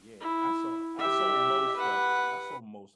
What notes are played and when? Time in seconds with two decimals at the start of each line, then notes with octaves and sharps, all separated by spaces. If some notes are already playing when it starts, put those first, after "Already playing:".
0.20 E4
0.99 G4 E5
1.76 B4 F#5